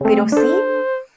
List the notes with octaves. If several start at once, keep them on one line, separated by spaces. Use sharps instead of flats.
C#3 A3 C4
D4 A4 C5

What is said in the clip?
Pero sí,